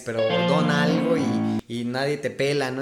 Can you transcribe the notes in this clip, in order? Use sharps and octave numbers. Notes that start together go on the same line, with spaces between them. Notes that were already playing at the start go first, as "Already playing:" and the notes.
C#5
F3 C5
A#3
C#4
A2